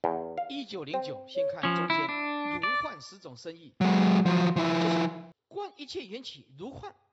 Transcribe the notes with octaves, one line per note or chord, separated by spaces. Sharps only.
E2
F5
C4
C#5
F3 C#4
E4
D4
D5
F#3 G#3
F3 F#3
F3 E4